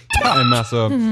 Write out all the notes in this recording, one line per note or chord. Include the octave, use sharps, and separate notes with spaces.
A5
G#5
D5
F6
E6